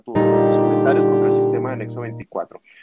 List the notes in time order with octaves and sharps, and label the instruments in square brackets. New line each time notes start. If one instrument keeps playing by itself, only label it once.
[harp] A#2 G3 D#4 [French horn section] D3 F4 G4